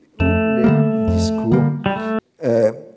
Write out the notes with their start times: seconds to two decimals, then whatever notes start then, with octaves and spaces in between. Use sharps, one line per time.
0.20 F2 A3
0.64 D3 G3 A#3
1.08 F2
1.52 D3 G3 A#3
1.86 G3
1.96 A3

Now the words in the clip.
ou les discours euh,